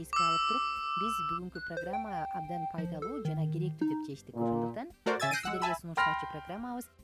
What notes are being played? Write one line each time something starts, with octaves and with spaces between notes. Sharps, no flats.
D6 E6
F#6
C5
G5
F3
A4
D#3
D#4
A#2
A3 F#4 A#4 C5 D5
C#3 E5 G#5 E6 G#6 A6
F#6 G6 A#6 C7 D7 D#7
G#3 F#5 E6
E5 G#5 A5 B5 E6
G5 B5 C6 F6 A#6 F7